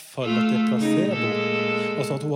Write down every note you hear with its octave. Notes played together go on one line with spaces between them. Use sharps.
A3 F4 A4
C#3 G#3 D#4
A#2 G#3 A4